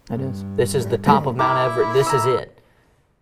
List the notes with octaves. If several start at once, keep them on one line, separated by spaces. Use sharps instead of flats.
G2
E4 A#4 D6
A#5 E6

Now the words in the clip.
It is. This is the top of Mount Everest. This is it.